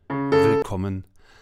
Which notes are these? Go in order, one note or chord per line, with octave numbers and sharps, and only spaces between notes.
C#3
C#3 A4